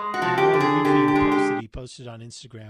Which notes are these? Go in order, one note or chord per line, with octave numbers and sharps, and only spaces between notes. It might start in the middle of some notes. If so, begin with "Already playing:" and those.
Already playing: G#3
F#4
F3
G4
D3
G#4
D3 G4
G4
G#3
G4